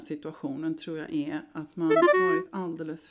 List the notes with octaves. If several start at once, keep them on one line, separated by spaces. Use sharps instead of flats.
A4
E5
F4
D5
F#4